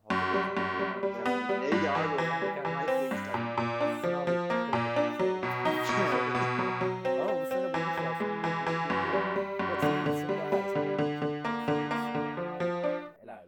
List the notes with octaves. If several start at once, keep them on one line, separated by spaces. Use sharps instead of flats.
F#2
G3
F#2
G3
G3
B3
G3
G2
E3
E3
G3
E3
C4
G2
A#2
A#2
D4
F3
F3
A#3
A#2
D4
F#3
B2
D#4
B2
B3
B2
F#3
F#3
C4
C4
C4
E3
E3
G#3
E3
E3
F#2
G3
G3
F#2
D3
D3
G3
G3
D3
D3
D3
A#3
D3
A#3
D3
F3
F3
D4